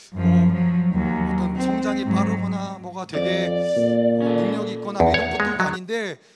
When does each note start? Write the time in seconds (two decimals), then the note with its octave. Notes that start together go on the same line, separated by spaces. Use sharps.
0.14 F#2 F3
0.53 F3 F#3
0.93 D#2 F#3
1.56 C4
2.04 G#2 F#3
3.15 F2 D5
3.76 A#2
4.22 C#4 A4
5.00 E2
5.14 C#5
5.40 G#3
5.60 F#3